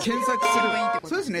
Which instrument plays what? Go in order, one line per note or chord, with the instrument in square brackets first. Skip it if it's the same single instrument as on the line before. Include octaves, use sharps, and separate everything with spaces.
[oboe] C6
[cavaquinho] A#4 F5
[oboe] C#5